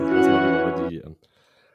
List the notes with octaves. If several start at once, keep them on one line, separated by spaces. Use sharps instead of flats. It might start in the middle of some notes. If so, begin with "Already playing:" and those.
Already playing: E3 C#4
F#4 F#5